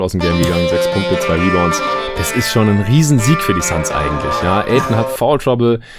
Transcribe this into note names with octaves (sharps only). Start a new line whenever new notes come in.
D4
C4
C4
F3
F3
A3
G3
F3
G3
D4
C4
A#3
A3
A#3
A3
G3
F3
D#3
G2
A#2
D3
C3
A#2
A2
A#2
A#2
C3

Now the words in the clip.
aus dem Game gegangen, sechs Punkte, zwei Rebounds. Das ist schon ein Riesensieg für die Suns eigentlich, ja. Aiden hat Foul Trouble,